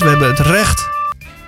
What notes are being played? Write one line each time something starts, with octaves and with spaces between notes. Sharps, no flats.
D5 D6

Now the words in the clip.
We hebben het recht